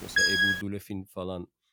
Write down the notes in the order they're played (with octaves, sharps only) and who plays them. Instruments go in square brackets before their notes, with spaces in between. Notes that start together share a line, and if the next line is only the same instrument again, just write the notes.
[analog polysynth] G#6